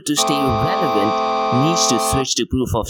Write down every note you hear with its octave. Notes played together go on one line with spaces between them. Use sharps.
A3 C4 D6 D#6